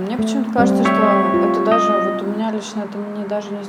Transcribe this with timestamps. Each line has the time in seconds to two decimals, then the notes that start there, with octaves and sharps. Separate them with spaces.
0.19 A3
0.58 G3 C4
0.85 G4 C#5 E5
1.34 F4
1.72 D#5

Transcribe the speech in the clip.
Мне почему-то кажется, что это даже, вот у меня лично это не, даже не с